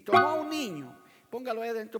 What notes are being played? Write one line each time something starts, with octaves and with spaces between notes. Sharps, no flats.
F#4 F5 G5 C#6 D#6 F#6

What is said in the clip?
tomó a un niño, póngalo ahí adentro,